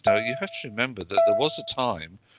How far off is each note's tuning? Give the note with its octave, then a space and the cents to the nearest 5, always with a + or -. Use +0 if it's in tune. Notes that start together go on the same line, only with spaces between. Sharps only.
E5 +15
E5 +15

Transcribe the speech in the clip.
Now, you have to remember that there was a time